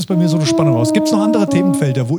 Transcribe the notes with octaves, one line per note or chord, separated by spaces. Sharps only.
D#4
E4
D#4
C#4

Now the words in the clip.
es bei mir so eine Spannung aus. Gibt es noch andere Themenfelder, wo